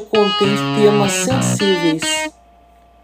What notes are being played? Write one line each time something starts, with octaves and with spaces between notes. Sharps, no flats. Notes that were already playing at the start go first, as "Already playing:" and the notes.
G#4
C#3
F#3
B1
D4
D#4